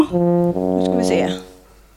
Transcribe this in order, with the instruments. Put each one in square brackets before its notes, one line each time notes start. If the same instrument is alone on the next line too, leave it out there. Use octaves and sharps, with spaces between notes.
[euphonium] F3
F#2